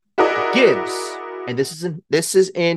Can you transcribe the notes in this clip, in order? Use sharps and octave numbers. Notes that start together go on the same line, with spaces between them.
E4 F#4 G#4 A#4 D5 D#5